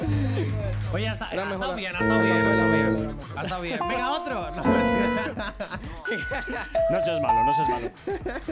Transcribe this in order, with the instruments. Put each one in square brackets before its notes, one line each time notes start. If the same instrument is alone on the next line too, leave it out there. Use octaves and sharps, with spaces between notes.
[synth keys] G#2
[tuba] A2 [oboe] A#4
[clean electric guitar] F4
[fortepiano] F#2 A3 C4 [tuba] A#3 [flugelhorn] B4
[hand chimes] F#6
E5
A5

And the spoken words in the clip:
Oye, ha, estado mejor bien, ha estado bien, ha estado bien. Ha estado bien. Venga, otro. No. No seas malo, no seas malo.